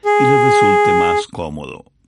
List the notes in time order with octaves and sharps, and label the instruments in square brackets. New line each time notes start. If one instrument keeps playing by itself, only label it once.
[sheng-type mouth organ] G#4